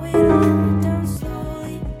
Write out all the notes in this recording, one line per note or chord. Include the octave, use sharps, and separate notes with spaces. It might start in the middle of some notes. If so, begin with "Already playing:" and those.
G2 E4 G#4
D#4 G4